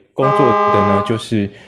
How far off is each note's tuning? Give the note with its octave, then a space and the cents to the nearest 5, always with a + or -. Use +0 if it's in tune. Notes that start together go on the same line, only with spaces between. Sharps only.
G#3 +0 G4 +35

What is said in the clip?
工作的呢，就是